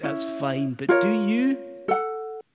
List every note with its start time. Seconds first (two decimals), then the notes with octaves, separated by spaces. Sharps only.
0.03 C#4 E4
0.89 F4 A#4 C#5
1.88 A4 F#5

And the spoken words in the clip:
That's fine. But do you